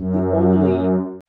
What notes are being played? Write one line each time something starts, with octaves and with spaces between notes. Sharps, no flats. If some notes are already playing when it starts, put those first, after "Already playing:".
Already playing: F#2